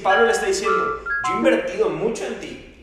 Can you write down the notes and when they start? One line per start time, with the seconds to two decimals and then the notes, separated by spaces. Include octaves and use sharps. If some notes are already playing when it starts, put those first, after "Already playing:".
0.09 F#5 G5 G#6 F#7
0.64 A4 D6 E6 F6
1.06 F6 G#6
1.24 F#5 C6 E6 C7
1.42 E4 D5 A#5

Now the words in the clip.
Pablo le está diciendo, yo he invertido mucho en ti.